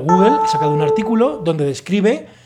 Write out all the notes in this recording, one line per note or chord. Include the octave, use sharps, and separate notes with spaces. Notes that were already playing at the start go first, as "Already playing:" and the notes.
A4